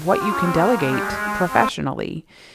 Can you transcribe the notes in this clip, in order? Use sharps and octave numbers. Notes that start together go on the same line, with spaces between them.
G4
F4
C#4
C4
A#3
A#3
G#3
G3
G#3
G#3
G#3
C4